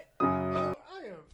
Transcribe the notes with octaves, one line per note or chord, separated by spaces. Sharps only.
F#2 C#3 F#3 D#6
D#6